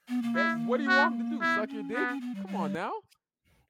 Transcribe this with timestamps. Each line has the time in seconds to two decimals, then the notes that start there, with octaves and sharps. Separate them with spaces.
0.08 B3
0.22 A#3
0.36 E4
0.88 F#4
1.41 B3 E4
1.67 C#4
1.94 B3 D4
2.08 C#4
2.20 B3
2.34 G3
2.47 G3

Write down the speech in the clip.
Beg- what do you want him to do? Suck your dick? Come on now.